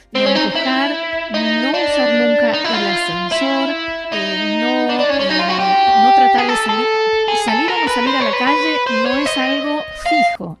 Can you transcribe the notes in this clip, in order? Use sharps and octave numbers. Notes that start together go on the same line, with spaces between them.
C4
C#4
D#4
E4
D#4
D4
D#4
E4
F4
E4
D#4
D4
D4
C#4
C#4
D#4
F4
F#4
G4
G#4
A4
A4
G#4
A4
A#4
B4
C5
C#5
B4
B4
C5
C#5
D#5
F5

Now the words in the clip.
no empujar, no usar nunca el ascensor, eh, no, em, no tratar de salir. Salir o no salir a la calle no es algo fijo,